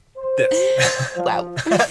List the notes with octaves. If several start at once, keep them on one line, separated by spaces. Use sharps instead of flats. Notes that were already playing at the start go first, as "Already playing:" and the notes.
C5
F3